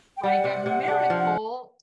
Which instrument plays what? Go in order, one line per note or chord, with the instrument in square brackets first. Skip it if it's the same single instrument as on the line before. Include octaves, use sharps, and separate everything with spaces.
[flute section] G5
[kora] G3 [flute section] F#5
[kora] C3
C3
D4
F3